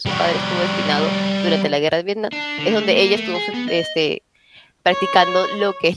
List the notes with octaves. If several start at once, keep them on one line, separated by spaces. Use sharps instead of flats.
G3 F#4
D4
D3
A3
A#3
A3
G#4
B3
D#5
C#5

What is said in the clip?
su padre estuvo destinado durante la guerra de Vietnam, es donde ella estuvo este, practicando lo que es